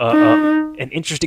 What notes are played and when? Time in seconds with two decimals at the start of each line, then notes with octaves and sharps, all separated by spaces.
0.12 D#4